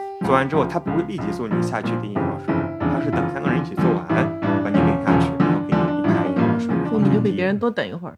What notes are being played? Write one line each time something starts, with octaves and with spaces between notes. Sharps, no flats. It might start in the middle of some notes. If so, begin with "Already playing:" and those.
Already playing: G4
D2 C#3 F3
D2 C#3 F3
C#2 C#3 F3
C#2 C#3 F3
A#1 A#2 F3
A#1 A#2 F3
G1 F2 C#3 E3 G4
G1 F2 C#3 E3 E4
F1 E2 C#3 D4
E4
F1 E2 C#3 F4
E2 D3 F3
E2 D3 F3
A1 G2 E3 E4
A1 G2 E3 D4
E1 E2 C#3 F3 C#4
E1 E2 C#3 F3 C#4
E2 D3 F3 D4
E2 D3 F3 D4
D4
A1 G2 F3 E4
D4
C#4
A1 G2 F3 A#3
E2 C#3 F3
D4
E2 C#3 F3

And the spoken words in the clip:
做完之后他不会立即送你下去滴眼药水，他是等三个人一起做完，把你领下去，然后给你一排眼药水，然后你就比别人多等一会儿。